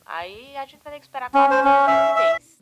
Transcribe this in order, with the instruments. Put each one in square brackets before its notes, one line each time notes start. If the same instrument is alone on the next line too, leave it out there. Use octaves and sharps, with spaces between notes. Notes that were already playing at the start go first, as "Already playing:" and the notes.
[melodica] C#4
C5
C#4
E5
E5